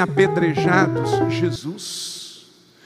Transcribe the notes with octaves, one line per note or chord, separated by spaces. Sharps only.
C#3
G4
D#3 G#4
D#3
C#3
D#3 G4
E4
C#3 D#4
E4
B2
A#4
A#2 G#4
G4
E4